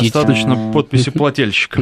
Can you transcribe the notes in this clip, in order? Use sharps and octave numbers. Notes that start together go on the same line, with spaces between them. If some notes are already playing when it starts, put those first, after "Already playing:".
A2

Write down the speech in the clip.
Достаточно подписи плательщика.